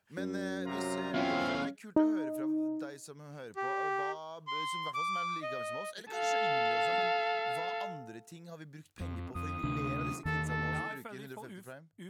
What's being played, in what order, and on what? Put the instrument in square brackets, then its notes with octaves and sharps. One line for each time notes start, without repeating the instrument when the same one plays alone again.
[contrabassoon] F#2
[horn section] C3 F4 A#5 [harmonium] F#3
[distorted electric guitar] E2 C#4 [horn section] B2 F5 [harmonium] C4 F4 E5
[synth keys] D#4
[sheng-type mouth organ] G4
C6
D6
D#5
[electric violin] A4 F5
[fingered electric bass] F2
[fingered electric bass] F2 [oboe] D#6
[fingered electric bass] D2 C3 D4
[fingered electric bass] E2 D#3 [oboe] A4
[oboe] A4